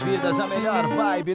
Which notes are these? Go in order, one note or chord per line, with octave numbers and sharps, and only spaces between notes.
C3
C#4
C6
A3
A#4
D4